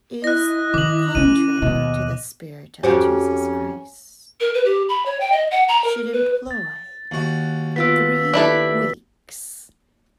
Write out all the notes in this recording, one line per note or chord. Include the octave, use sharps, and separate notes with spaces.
E4 D#5 F#6 A#6
D#3 D6 F#7
D3 C#4 D#7
D#2 B2 D#5
F2 C#4 F#4 G4 C5
A#4
B4
G4
B5
C#5
G5
D#5
F#5
A#5
A#4
B4
A6
D#2 F#4
B3 F4 D6 E6 B6
D4 E4 G4 A4 B4